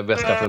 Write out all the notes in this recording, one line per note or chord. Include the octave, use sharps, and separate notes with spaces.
A#3
A3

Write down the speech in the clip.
väskan full